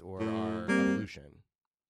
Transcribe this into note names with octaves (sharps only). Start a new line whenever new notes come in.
A2
G3 A#3 C4